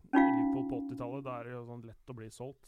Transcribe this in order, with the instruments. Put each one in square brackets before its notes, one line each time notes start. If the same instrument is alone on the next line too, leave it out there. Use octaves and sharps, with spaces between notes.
[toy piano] C#4 D#4 F4 F5